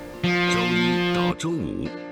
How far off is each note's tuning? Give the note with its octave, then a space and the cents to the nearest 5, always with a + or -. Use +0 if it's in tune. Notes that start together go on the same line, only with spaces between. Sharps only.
F3 +15